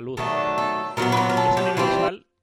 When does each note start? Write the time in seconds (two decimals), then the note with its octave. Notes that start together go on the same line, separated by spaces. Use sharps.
0.17 D#3 F#3 A3 D4 A4
0.58 A4
0.97 A#2 F#3 B3 A#4
1.12 B4
1.17 A#4
1.30 A#4
1.37 A4
1.57 G4
1.77 E3 G3 C4 F4